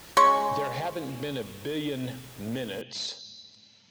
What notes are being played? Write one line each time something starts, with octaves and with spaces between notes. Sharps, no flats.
G#3 C#4 C#6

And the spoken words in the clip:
There haven't been a billion minutes